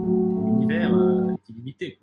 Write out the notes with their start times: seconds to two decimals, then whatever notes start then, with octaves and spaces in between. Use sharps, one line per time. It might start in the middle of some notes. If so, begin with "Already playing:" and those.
Already playing: A2 F#3
0.37 A2
0.83 F#3